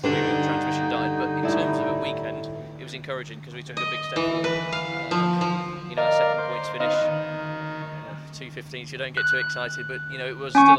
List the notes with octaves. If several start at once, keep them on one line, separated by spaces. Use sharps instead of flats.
G2 D3 D4 D#4
A2 G3 E4
D#5
E3
B4
F5
F3
F3
A#4 D5 D#5 F5
C5
B3 D#4 D#5 F5
D#3
F#6
C#4 G#5 C#6